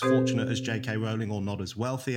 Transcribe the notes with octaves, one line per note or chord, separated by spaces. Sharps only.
B2 C4 G4 A4 C5 G#6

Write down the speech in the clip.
fortunate as J.K. Rowling or not as wealthy,